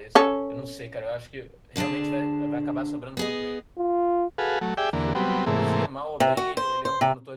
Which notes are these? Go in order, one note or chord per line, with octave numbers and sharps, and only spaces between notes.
C#4 A4
D2 D3 D4 G#4 A5
B3 G#4 D#5
F4
F#4 G#4 A4 B4 F5
F#3 A3
G4 G#4 D5 E5 G5
E2 D3 A#3
F#3 G3 B3 C4
G#2 C3 E3 A3 A#3
C3
F#4
C5
C5
C3